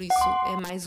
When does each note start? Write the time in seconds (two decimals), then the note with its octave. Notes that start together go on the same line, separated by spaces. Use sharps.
0.10 F#5
0.16 D6
0.21 C6